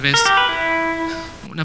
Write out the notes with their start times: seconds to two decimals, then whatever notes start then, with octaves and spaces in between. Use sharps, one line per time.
0.14 A#4
0.26 G4
0.37 B4
0.49 E4